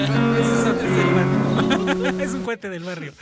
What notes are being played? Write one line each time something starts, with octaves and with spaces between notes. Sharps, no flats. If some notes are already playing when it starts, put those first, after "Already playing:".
Already playing: C#3
A#3
F2 A#3
C#3 F#3
F3
F#3
A2